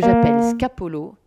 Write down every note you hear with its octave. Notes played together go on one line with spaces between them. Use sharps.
A#3